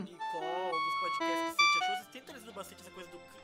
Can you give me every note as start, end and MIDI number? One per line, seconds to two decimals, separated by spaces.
0.20 0.39 81
0.41 0.72 66
0.72 1.18 85
1.20 1.49 64
1.59 1.76 86
1.81 1.96 78